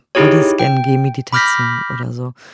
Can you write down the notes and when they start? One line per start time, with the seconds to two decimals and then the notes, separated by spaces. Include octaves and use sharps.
0.15 D#4 E4 G4 G#4 C#5
0.59 G5
1.33 B5 D6 F6 G6 A#6 B6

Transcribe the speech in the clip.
Bodyscan, Gehmeditation oder so.